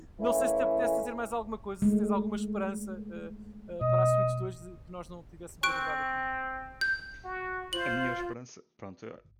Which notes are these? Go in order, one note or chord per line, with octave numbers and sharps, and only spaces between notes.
E3 A3 A#3 C#4 E4
G#3 A3
B2 D#5
C4 C#6 F#6 D7
G6
F#4
F4 C5 F#7